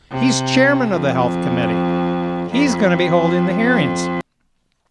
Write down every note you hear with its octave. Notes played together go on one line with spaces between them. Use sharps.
C3
F2
F2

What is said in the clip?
He's chairman of the Health Committee. He's going to be holding the hearings,